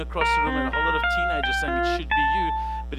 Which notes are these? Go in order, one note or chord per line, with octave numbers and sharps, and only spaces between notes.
A#4
C4
A#4
F5
G5
F4
A5